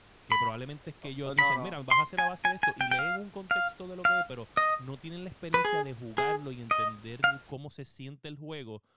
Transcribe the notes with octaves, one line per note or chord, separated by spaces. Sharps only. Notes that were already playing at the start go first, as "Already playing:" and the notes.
B5
B5
C6
G#5
G#5
G#5
G5
G5
F5
F5
F5
D#5
B4
G#4
G#4
D#5
F5